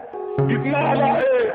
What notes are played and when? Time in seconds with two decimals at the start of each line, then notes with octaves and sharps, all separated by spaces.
0.13 F#4 G#4
0.38 C#3
0.81 A#3 E4 D#5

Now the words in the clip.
اتنا اعلیٰ ہے